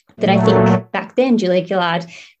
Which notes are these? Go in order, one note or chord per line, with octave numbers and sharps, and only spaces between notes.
A#2 F#3 A3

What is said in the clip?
that I think back then Julia Gillard